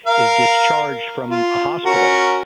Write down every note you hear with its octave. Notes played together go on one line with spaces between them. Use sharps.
A#4 F5
F4
C#4 F#4 A#4